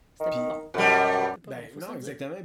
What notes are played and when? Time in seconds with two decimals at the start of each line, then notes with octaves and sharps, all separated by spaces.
0.20 D#3
0.74 F#2 B2 G3